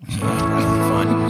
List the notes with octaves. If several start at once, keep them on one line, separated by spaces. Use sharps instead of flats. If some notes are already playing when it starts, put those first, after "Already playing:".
A2 E3 C#4
B3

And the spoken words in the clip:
So that that'll be fun.